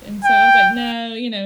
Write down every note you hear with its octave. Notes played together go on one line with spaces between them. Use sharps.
G5